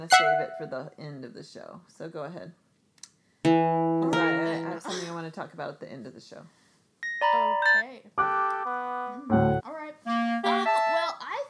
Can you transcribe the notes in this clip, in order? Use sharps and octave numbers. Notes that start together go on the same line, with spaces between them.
E5 F#5 F#6 C7
E3
A#4
A#6
D5 A#5 B5
G6 A6
G4 A4 D6 F#6
B3
D2 A2 F#5
A#3
A#3 G4
E5 A5